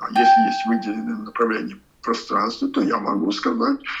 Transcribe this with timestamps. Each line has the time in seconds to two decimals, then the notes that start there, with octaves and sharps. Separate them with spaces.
0.15 G5 G#5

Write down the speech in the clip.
А если есть выделенное направление пространстве, то я могу сказать,